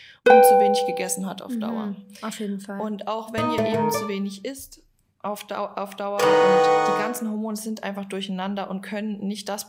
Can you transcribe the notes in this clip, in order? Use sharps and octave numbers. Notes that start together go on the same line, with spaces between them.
B4 G5
D#4
A3
D#3
D5
A2 D#3 B4 D#5 F#5 C#6